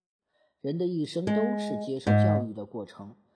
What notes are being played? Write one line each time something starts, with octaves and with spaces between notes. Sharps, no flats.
G#3
G#2